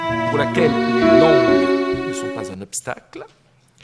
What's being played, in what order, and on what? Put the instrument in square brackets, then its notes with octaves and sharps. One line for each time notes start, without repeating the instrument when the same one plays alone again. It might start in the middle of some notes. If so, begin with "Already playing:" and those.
Already playing: [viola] E4
[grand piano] A#2
[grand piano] A#3 [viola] F#4
[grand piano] E4
C#4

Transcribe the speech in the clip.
pour laquelle les langues ne sont pas un obstacle,